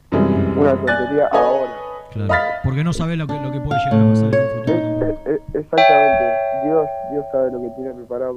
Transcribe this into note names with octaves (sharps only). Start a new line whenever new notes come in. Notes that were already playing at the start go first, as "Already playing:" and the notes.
F#2 C3 E3 G3 G#3 G#4
D5 G#5 F#6 A6
A4 B4 C#5 D#5 G#5
D#5 F5 B5 F6 A6 B6
D4
F5
A2
C#5
D#4
C#5 E5 G5